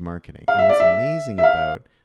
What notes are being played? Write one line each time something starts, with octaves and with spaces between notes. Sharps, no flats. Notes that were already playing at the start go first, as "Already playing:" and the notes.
F5
E5
D5
E5
E5
F5